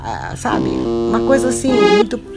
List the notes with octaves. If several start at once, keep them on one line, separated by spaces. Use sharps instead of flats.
C2
A#2
A1 G#4